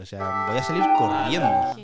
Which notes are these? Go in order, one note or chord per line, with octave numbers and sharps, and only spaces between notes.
G4 A4 E5
B4
D4 D#4 G5 G#5
G#3 A#5
C#5 G5 G#5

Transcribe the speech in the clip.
O sea, voy a salir corriendo.